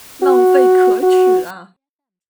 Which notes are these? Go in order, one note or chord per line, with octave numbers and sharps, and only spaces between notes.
F#4
F#4